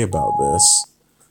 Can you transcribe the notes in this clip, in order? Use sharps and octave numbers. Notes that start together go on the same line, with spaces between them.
G#5